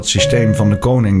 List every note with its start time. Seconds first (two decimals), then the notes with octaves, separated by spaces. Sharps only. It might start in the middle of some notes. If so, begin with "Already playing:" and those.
0.18 A#2 D3 C#5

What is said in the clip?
het systeem van de koning